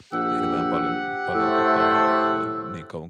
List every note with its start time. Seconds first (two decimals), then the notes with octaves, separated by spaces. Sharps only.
0.12 A#1 G4 F#5 E6
1.34 A2 A3 C5 E6